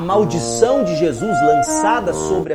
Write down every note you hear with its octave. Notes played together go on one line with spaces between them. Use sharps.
A#2
D#5
F5
D#4
D#2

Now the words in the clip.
maldição de Jesus lançada sobre